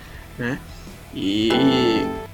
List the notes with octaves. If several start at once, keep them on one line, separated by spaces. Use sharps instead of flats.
F#1 E3 G3 A4 G5